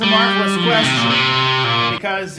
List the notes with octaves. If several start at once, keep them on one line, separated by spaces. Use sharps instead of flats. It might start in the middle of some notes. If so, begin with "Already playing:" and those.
G3
F3
D#3
C3
A#2
C3
A#2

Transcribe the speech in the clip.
a marvelous question because